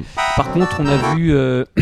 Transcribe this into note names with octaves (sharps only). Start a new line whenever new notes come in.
E5 F#5 G5 A#5 B5 D#6
B2 D3 F#3 C4
F#4 D5 A5 E6
D2 D3 G3 A#5 E6 G6
A#3 E4 F#4 A4 G5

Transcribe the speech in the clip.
Mm. Par contre, on a vu, euh,